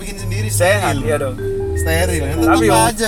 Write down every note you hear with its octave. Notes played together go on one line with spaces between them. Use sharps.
G#2
G2
A3
D4
E6
G4
E2
A#6
A#4
E4
C3
F#5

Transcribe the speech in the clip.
bikin sendiri sehat ya dong steril. Tetap Tapi, aja